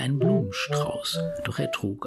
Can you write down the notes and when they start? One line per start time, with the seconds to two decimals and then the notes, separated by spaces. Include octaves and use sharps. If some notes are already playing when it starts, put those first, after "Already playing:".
0.14 G4
0.20 B2
0.25 C3 A4
0.42 B4
0.55 C5
0.69 D3 D5
1.14 E3 D5
1.58 E5